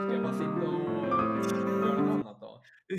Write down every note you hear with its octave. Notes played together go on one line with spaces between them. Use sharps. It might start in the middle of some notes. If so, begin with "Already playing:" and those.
Already playing: G3 D#6
A#3
C3
D#3
F3
F3
A2
C4
D6
A2 D#6
G3
C4
G3
A3 D#6
D3